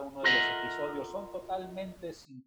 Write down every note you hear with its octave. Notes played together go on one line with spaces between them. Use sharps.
F4 A4 A#4 D#5 E5 F#5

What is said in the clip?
uno de los episodios. Son totalmente sin